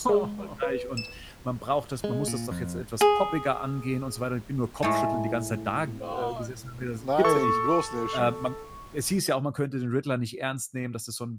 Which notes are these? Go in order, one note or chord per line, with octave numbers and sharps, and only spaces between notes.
G#3
B4
E7
G#3
A#2
F2
G#4
A2 G#3 A3
A4 C#6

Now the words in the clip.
so erfolgreich und man braucht das, man muss das doch jetzt etwas poppiger angehen und so weiter. Ich bin nur Kopfschütteln die ganze Zeit da äh, gesessen. Das Nein, ja nicht. bloß nicht. Äh, man, es hieß ja auch, man könnte den Riddler nicht ernst nehmen, dass das so ein